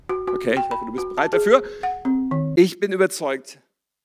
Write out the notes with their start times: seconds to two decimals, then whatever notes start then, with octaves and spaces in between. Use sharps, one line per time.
0.09 F#4
0.27 F#4
0.57 G5
0.71 B5
0.98 F#4
1.18 A5
1.33 G#4
1.83 F#5
2.05 C4
2.31 D#3